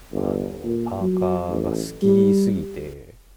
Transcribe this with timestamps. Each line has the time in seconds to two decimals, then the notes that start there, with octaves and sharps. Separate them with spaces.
0.12 G1
0.64 A#2
1.00 F#3
1.49 A1
2.02 G3